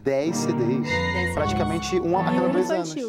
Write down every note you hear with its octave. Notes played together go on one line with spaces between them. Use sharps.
A#2 D3 G3 A#3 D#4
F2 F3 B4 A#5 A#6 C7
C#2 G#2 F#5 C#6
E3 F#3 B3 A4 C#5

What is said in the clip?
10 CDs. 10 CDs. Praticamente um a e cada um dois infantil.